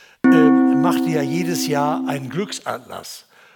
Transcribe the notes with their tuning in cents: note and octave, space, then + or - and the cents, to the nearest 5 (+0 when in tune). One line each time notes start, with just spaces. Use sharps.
C4 +0 E4 +0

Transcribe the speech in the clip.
äh, macht die ja jedes Jahr einen Glücksatlas.